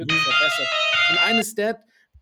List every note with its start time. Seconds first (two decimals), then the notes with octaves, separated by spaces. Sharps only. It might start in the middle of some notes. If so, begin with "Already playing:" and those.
0.10 D#5
0.31 F5
0.52 E5
0.72 D#5
0.93 F5
1.14 F5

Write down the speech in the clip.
wirklich verbessert. Und eine Stat,